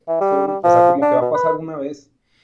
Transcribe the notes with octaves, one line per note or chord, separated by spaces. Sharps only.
E3
G3
G3
F3
D4
B2
B4